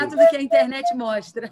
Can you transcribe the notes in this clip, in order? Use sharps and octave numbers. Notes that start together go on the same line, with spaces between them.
E5
E5
F5